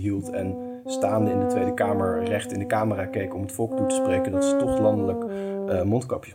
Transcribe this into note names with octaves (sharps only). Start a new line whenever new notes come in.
B3
C4
B3
A#3
B3
C4
C4
C#4
C4
A#3
G3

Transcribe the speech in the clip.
hield en staande in de Tweede Kamer recht in de camera keek om het volk toe te spreken dat ze toch landelijk mondkapjes